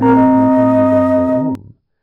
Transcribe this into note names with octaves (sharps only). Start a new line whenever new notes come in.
C4 A#4 A#5
D#5